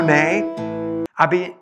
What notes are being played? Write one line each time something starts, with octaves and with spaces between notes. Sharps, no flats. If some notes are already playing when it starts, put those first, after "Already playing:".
Already playing: A2 E3 E4
A2 E3